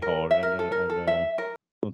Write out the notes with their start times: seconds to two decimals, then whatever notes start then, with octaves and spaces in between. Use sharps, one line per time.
0.02 A#4
0.31 E5
0.43 A#4
0.59 A4
0.72 A#4
0.90 A4
1.07 E5
1.38 A#4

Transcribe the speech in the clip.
har eller är det någon